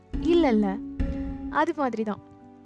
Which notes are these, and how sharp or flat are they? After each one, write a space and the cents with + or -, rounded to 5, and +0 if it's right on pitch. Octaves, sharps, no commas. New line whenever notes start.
C#4 +5
C#4 -25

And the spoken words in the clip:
இல்லைல்ல. அது மாதிரி தான்